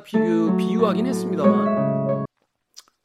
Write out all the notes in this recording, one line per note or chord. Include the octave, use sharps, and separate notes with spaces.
A3 A4
F#3
A2
A2
G#3 C#5
E5
C#3
C#5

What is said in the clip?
비교, 비유하긴 했습니다만